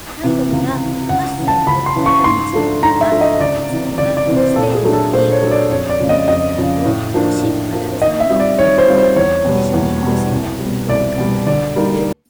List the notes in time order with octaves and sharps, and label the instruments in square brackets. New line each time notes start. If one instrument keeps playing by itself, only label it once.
[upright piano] C3 E3
C#2
C3 E3
[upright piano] C#2 [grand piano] F#5
[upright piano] C#3 E3
[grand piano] A5
[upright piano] C#2 [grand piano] B5
[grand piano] C6
[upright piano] C#3 E3
[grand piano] C#6
[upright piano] G#2 [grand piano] C6
[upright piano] F3 A3 D4
[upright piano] G#2 [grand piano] A#5
[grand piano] E5
[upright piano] F3 A3 D4
[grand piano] D#5
[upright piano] C#2 [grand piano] D5
[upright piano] C3 E3
[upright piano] C#2 [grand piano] D5
[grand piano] D5
[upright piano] C3 E3
[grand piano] C5
[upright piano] A#2 [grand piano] A4
[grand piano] G#4
[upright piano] F#3 A3 D4
[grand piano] A4
[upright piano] A#2 [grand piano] C5
[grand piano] C#5
[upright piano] F#3 A3 D4
[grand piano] D5
[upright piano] F2 [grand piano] C#5
[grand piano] D5
[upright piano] C#3 F3
[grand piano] D#5
[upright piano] F2 [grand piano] D#5
[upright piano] C#3 F3
A2
F3 A#3 D4
A2
F3 A#3 D4
[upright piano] D#3 [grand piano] D#5
[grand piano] E5
[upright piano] G3 C4 F4
[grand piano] D5
[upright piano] D#3 [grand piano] C#5
[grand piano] C5
[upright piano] G3 C4 F4
[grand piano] C5
[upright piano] E2 [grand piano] C#5
[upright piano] B2 G3
E2
B2 G3
C2
B2 G3
[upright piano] C2 [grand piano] D5
[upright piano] B2 G3
[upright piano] D3 [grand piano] D5
[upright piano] G3 A#3 D#4